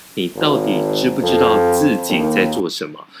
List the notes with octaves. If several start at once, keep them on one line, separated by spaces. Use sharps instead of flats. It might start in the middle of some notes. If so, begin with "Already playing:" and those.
G#1
F2
D#2